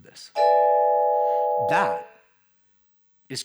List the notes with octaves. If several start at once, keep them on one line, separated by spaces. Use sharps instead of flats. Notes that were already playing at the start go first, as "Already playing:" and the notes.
A4 B4 D5 E5 G#5